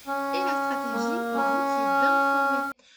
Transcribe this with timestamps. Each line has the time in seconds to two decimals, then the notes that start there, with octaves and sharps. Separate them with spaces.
0.07 C#4
0.92 A#3
1.35 C#4